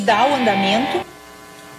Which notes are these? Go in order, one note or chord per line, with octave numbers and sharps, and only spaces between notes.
E2 G5